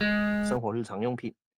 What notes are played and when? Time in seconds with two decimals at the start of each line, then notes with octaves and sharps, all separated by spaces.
0.01 G#3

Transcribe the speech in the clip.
生活日常用品。